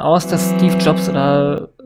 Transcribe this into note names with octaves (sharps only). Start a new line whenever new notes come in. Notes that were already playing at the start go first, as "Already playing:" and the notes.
E3 F#3 C4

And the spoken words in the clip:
aus, dass Steve Jobs oder